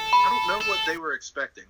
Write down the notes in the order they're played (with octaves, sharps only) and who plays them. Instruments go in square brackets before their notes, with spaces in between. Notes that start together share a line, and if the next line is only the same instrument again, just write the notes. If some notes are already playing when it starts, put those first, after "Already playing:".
Already playing: [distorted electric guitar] A4
[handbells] B5
[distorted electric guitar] A4